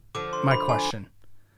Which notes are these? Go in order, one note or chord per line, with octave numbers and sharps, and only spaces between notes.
D3 F3 D6
C6
B5
G#5